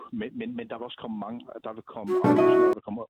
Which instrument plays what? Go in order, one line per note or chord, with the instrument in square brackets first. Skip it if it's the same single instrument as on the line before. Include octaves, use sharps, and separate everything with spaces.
[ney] F#4
[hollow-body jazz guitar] B2 G3 A3 [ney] D4
[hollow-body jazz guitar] E4 D#5 [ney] F#4